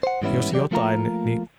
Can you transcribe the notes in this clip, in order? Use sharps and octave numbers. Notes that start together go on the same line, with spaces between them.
C5 F#5
G#2 E3 G3 B3 C#4 E4
E3 F#3 G4 D5
F3 A3 A#3 F4 F5 A#5